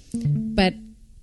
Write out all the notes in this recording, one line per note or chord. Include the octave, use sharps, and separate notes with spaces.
A#3
D3
A3